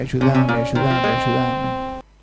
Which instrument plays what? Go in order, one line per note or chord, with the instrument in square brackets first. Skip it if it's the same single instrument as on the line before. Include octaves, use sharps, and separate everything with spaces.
[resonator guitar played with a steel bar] C3 [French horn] C#4
[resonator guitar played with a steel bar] C3
A#2
[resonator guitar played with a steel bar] D#3 [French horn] C4
[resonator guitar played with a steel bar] F3
G#3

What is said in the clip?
ayúdame, ayúdame, ayúdame.